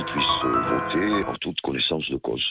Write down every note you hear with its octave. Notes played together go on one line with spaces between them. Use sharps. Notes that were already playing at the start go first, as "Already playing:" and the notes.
Already playing: G#1 G#2 E3
B5
C#6
D#6
E6
G#1 G#2 E3
C#6